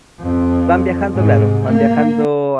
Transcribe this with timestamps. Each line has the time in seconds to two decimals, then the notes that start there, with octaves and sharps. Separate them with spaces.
0.20 F2
1.13 G#2 C3
1.64 A#3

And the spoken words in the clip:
Van viajando, claro, van viajando